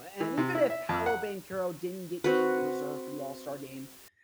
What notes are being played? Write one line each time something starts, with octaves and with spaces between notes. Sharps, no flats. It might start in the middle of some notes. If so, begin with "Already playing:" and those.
E3
C3
E4
E5
F2
F#5
C4 F#4 B4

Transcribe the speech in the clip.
And even if Paolo Banchero didn't get named a reserve for the All Star game,